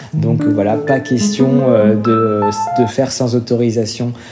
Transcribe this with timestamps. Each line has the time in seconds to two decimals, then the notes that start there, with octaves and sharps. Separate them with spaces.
0.13 D#3
0.40 D4
0.70 A4
0.87 A6
1.21 G#3
1.40 B3
1.59 C5
1.80 G#3
2.05 E6
2.42 A5
2.67 F5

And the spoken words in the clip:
Donc voilà, pas question de, de faire sans autorisation